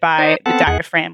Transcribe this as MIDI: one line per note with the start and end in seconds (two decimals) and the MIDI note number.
0.18 0.35 63
0.18 0.35 72
0.18 0.35 74
0.18 0.35 75
0.46 0.63 59
0.46 0.63 60
0.46 0.63 69
0.46 0.63 78
0.46 0.63 81
0.67 0.78 40
0.67 0.78 68
0.67 0.78 78